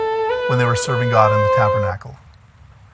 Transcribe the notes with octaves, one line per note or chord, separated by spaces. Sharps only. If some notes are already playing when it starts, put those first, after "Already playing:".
Already playing: A4
B4
B4
C5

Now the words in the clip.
when they were serving God in the tabernacle.